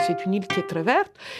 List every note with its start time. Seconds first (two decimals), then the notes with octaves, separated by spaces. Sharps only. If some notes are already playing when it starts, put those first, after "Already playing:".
Already playing: F4 G4
0.50 G4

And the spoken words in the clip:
c'est une île qui est très verte,